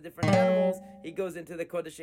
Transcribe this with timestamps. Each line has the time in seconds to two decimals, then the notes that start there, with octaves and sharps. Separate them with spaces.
0.23 D#3
0.28 G3
0.33 F#3